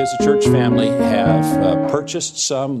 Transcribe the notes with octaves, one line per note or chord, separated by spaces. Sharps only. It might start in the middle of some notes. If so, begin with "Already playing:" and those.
Already playing: F5
G#3
B2
C#4
A#3
D#3
C#4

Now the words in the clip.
as a church family have uh, purchased some.